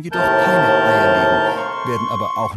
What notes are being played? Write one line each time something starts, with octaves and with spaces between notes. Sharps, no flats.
D#2 A2 C3 A#4 A5 G6
C6 C#6